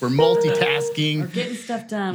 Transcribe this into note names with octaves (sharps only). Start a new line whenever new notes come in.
A#4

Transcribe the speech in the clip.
We're multitasking. We're getting stuff done.